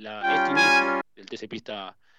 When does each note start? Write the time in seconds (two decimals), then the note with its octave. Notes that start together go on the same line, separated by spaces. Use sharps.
0.21 G3 C#4 F4 G5
0.55 G#5